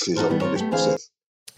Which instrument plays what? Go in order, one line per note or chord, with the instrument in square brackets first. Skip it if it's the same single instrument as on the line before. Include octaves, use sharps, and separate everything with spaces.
[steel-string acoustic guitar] D#4 F#4 A4 A#4 C5
D#3 G3 B3
C4 F4 A#4 C#5
A3 B3 G4
D2 E3 C4 G#4 C5 F5